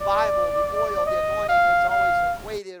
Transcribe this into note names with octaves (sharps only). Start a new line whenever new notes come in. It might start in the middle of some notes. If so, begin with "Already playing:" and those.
Already playing: D5
D#5
F5
F5